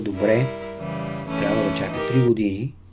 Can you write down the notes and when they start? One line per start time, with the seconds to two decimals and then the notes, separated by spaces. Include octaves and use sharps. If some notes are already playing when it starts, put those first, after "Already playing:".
0.15 G3 E4 A#4
0.79 C#3 E3 G3
1.28 E3 A3 C#4
1.93 D#4 G4 A#4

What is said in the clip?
добре, трябва да чака 3 години